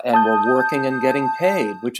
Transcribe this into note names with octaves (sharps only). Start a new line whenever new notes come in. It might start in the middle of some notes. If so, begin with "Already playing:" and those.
A5 D#6 G6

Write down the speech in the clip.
and we're working and getting paid, which